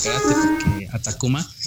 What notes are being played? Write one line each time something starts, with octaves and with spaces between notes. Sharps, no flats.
G#4
G#4
D4
D#4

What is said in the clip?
Karate, porque a Takuma